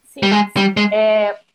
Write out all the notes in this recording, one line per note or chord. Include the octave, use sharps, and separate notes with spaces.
G3
G#3
G3
G#3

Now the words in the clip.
Sim, sim. É,